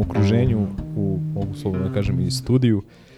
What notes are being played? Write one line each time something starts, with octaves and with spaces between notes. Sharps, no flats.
F2
G2
G2
D#3
D3
C3
C3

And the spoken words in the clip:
okruženju, u, mogu slobodno da kažem, i studiju,